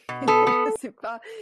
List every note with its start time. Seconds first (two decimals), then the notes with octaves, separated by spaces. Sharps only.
0.09 B2
0.28 B3 A4
0.47 B3